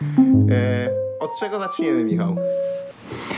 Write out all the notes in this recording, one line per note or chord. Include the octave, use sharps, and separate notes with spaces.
D3
C4
G#2
C5
A#5
G5
D6
E4
F3
C#5